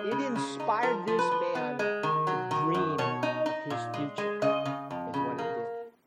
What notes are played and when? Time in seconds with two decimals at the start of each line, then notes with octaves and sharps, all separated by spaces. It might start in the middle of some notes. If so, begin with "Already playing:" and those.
Already playing: G#3
0.11 C#3
0.36 C#3
0.60 D#4
0.83 F3 A#4
1.08 F3
1.19 B4
1.31 F3
1.55 B3
1.79 G#3
2.03 D#3
2.27 F#3
2.51 D#3
2.75 F#2
2.98 B2 C#5
3.23 D#4
3.46 D#4
3.70 A#2
3.94 G#3
4.18 G#3
4.42 C#3 D#5
4.66 C#3
4.91 F2
5.14 C#3
5.38 A#3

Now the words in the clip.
It inspired this man to dream of his future, is what it did.